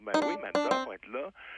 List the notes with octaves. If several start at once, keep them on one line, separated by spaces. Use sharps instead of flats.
D#4
D4
D4
C4